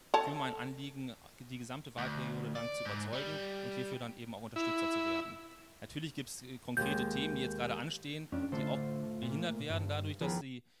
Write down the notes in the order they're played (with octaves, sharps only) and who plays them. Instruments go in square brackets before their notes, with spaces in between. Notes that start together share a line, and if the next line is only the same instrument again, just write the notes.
[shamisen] A4 C#5 A5
[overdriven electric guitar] D2
D5
G#2
G3
[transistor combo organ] E4
[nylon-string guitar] D#2 G#3 [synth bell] G6
[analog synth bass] F2 [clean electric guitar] C#4 D4
[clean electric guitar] A2 F4 [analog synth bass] D3 [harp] A4 C5
[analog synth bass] A#2
G2
[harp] D#2 G#4 [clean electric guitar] F3 [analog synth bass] B3